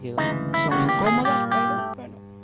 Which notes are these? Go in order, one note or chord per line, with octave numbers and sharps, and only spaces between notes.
D2 C#3 E3 G#3 D#4
E4
D2 C3 E3 G3 A#3 F#4
G4
G#4
A#2 G3 A#3 G4
G4
A3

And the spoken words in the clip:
que bueno, son incómodas, pero bueno,